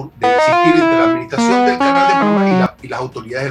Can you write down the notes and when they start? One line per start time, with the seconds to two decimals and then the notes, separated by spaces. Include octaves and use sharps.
0.23 B3
0.38 D#4
0.52 F4
0.81 E4
1.38 A#3
1.52 B3
1.80 C#4
1.95 C#4
2.22 G#3
2.37 G3
2.51 F#3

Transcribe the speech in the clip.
de existir entre la administración del canal de Panamá y, la, y las autoridades de